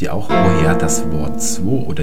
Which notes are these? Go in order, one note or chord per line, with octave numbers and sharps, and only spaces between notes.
F3 A3 A#3 E4